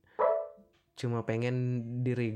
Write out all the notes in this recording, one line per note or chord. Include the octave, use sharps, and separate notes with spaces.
A4 B4 C5 D5 E5